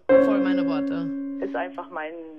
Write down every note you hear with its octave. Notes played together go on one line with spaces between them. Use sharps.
C#4 C5 C#5